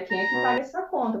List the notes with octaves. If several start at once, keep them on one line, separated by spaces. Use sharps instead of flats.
A#5
B2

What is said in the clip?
Quem é que paga essa conta?